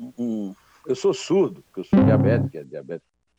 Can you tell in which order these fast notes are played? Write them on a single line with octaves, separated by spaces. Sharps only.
G3 C4 G#2 C#3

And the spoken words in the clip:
um, eu sou surdo, porque eu sou diabético, a diabetes